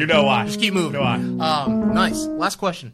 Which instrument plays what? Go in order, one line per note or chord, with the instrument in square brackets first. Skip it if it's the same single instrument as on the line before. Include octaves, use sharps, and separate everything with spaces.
[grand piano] G#3
B2 F#3
A3
G#3
A3
D#4